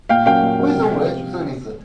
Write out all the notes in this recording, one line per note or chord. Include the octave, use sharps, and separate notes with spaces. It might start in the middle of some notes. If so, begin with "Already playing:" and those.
A#2 F5 G5
F#3 A#3 C#4 F5 G5
A#2
F#3 A#3 C#4
C3
F3 G#3